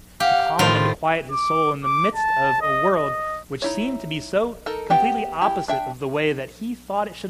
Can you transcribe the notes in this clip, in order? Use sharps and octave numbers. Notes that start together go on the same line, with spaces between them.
G4 F5 F#5
A2 D#3 F4 C5
D6
D6
A5
D#5
D#5
D#4 E4 C#5
D#4 A4 A#4
B3 G4 E5 F#5 G5
E4 G4
D4 E5 G5